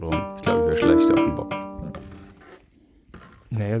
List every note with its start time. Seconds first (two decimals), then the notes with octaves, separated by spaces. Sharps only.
0.12 G3
0.46 A#3
0.81 D4 E4 F4
1.17 G3
1.51 G3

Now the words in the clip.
drum. Ich glaube, ich wäre schlecht auf dem Bock. Naja,